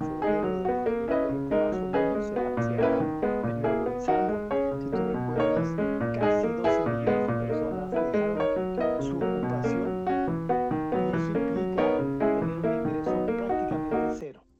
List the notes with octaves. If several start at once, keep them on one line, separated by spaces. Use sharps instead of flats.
D#3
G#3 D#4 G#4
F#3
B3 F#4
A#3
C#4 E4 B4 D#5
C#3
G#3 D#4 A#4 D#5
F#3
C#4 G#4 B4 D#5
G#3
B3 F#4
A#2
A#3 C#4 E4 B4
D#3
G#3 B3
A#2
A#3 E4 G#4
B3
D#4 F#4 A#4
G#3
C#4 G#4 C#5
C#3
F#3 A#3
B2
A#3 D#4 A#4 C#5
E3
G#3 C#4
A#2
G#3 D#4 G#4 D#5
A#3
E4 G#4 B4
A#2
G#3 B3
A#2
A#3 D#4
F#3
B3 E4 B4
G#3
D#4 A#4 C#5
F#3
B3 E4 A#4 D#5
C#3
F#3 A#3
B2
A#3 C#4
F#3
C#4 F#4
E3
B3 F#4
D#3
F#3 B3
E3
A#3 C#4
F#3
B3 D#4 A#4 C#5
C#3
G#3 C#4 E4 G#4
E3
A#3 E4
D#3
F#3 B3 D#4
A#3
D#4 F#4
D#3
A#3 D#4 F#4